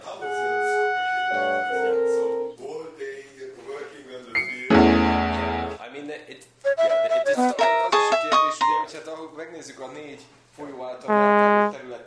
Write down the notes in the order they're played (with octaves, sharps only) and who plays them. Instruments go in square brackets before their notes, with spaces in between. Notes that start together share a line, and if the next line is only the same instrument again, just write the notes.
[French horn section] G#4 [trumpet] F#5
[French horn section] G2 A3 C#5
C4 A4 A#4
[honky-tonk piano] C7 C#7
[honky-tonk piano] E2 E3 [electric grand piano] A3 C#4 G#4
[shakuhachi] C#5
E5
E5
E5
C#5
B3
[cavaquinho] A#4 E5 A#5
G#4 D#5 A5 C#6
E5
D#5 C#6 D#6
A#5 C6
[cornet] G#3